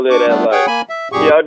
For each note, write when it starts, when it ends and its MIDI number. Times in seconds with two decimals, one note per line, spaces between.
0.10 0.26 62
0.10 0.26 85
0.10 0.26 86
0.28 0.45 55
0.28 0.45 57
0.28 0.45 59
0.28 0.45 62
0.52 0.66 68
0.52 0.66 73
0.52 0.66 78
0.52 0.66 79
0.67 0.81 58
0.67 0.81 80
0.67 0.81 83
0.89 1.08 76
1.12 1.29 42
1.12 1.29 46
1.12 1.29 67
1.12 1.29 68
1.12 1.29 85